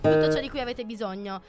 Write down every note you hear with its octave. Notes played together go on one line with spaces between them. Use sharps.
D#3